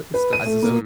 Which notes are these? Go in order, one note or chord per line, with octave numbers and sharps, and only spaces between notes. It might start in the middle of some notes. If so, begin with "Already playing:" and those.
B4
D#7
A3
A#3